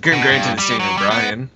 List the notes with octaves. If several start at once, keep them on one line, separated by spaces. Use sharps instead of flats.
B2
G2
G3
F#3
G3
B3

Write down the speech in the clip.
Granted, it's Daniel Bryan.